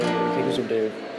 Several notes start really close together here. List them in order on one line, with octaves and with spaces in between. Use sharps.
F3 D4 A#3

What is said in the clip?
Jeg kan ikke huske, om det er